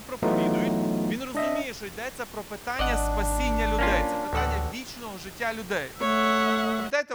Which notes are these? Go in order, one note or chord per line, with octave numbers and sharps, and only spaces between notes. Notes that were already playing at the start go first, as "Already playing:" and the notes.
E3 F#3 A3 B3 D#4 F4
D4 D#5 E5
G#1 D4 D5 D#5 F#5
A#3 C#4 F4
A1 D2 A4 F#5
A3 C#5 E5 F#5